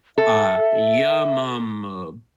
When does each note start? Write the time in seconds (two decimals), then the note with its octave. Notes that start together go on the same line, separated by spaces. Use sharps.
0.18 A4 E5